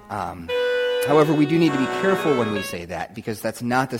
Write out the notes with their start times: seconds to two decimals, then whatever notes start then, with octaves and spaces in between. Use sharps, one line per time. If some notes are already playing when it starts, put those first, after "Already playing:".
Already playing: G#3
0.48 F3 B3 D4 B4
1.07 F#4
1.66 B2 F#3 A3 D4
2.06 F#4
2.15 G#4
2.25 A4
2.39 G#4
2.54 C#5